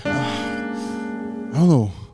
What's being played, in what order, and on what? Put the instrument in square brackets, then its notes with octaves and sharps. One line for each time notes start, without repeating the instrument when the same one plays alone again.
[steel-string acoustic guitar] G#3 A#3 C#4 [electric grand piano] D4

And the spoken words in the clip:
Uh, I don't know.